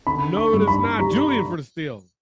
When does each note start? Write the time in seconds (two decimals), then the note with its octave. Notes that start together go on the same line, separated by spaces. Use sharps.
0.07 D3 B5
0.37 C#6
0.53 G2
0.68 B5
0.99 G3 A#5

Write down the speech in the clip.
No, it is not. Julian for the steal.